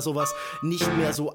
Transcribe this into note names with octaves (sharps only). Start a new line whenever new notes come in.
D5 C#6 D#6
D2 A2 F3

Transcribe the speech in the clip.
sowas nicht mehr so